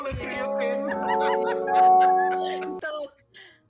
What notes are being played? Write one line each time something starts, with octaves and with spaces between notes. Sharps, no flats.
G#3 C#4
F#2 A4
F#4